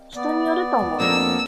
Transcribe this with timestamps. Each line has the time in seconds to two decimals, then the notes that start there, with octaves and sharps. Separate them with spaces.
0.15 B3 D5
1.00 F2 A#3 C#4 D4 E6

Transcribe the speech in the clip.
人によると思うんです。